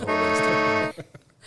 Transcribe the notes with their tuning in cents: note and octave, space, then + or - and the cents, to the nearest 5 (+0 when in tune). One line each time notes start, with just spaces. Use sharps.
A3 +0 D#4 +0 C#5 +0